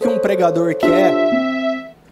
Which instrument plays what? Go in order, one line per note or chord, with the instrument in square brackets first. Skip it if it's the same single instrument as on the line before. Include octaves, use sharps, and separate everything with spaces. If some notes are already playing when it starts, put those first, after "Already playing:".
[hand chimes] A4 C5 C#5
[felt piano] D4 F4 G4 [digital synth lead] E5
[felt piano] C4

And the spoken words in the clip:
que um pregador quer